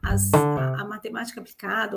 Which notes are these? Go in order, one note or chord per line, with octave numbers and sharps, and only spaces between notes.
F2
G2
D3
C3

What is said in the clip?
as, a, a matemática aplicada